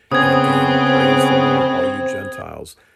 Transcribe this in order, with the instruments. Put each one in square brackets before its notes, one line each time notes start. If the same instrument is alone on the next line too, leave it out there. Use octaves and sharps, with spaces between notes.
[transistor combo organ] C#3 B3 G#4 [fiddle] C4 [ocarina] C5 [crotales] D#6 G#6